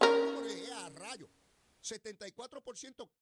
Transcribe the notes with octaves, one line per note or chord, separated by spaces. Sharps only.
C#4 A#4